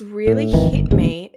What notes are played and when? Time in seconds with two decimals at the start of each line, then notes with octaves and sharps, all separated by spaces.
0.27 A2
0.53 G#1 F2 D#3 E3
0.73 G1
0.91 D1 A#1 D#2 G#2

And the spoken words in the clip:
really hit me